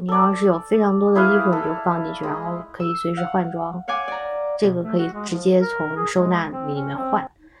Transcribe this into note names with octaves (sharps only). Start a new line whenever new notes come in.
A4 D5
E4 G#4 B4 F5
A4
G#3
E6
F5 F#5
C#5 F5 F#5 G#5 D6
D5 A#5
B2
A3
F#4
G#3
F3
A#4
G#4
G#3
C4
C#4
C4